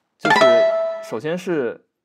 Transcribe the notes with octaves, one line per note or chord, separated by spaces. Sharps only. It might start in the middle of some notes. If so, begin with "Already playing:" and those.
F5
A5
B5
E5